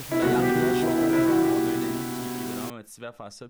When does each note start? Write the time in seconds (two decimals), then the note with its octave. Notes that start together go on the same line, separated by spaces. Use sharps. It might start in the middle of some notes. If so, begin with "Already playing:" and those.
0.11 E4
0.21 C2 B2 F#4
0.42 G4
0.62 F#4
0.83 E4
0.98 E4
1.13 E4
1.27 F#4
1.42 G4